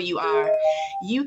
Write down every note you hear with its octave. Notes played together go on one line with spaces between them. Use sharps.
G#4
E5
D#5
D#5
G5